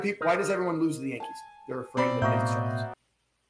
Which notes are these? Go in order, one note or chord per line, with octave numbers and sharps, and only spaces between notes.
A#4 C5 D#5
G#5 A5
B2 C4 D5 B5
A2 A#3 F#4 D#5 E5 G6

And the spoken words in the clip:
people why does everyone lose to the Yankees? They're afraid of the pinstripes.